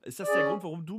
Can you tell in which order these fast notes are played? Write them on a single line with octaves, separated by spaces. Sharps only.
D5 G#4 C#4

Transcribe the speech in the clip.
Ist das der Grund, warum du